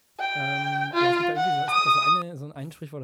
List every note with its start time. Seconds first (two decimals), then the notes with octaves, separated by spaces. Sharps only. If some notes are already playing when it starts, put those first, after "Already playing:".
0.20 G5
0.93 F4
1.36 F#5
1.71 D#6